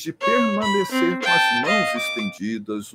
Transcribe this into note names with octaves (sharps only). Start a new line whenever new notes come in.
C#5
B5
C4
G5 A5
D#5 F5
D6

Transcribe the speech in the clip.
de permanecer com as mãos estendidas,